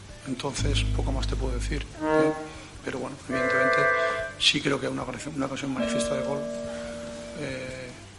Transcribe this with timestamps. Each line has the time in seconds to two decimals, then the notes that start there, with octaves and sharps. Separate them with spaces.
0.58 G#1
1.99 D#3
3.32 A4 B4 C5 D5 E5
5.78 A#3 D5